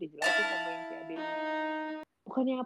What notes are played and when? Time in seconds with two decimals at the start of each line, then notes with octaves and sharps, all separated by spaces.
0.22 E4 F5 A5
1.15 D#4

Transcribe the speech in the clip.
dijelasin sama yang si adiknya bukannya